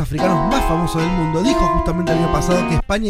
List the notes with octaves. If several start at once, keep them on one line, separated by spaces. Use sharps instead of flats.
A#3 C4 E4 F#4
C4 G#4 A4 G#5
A4 B4 F5 A#5
E4 F4
C3 F3
A#3 F#4 D#5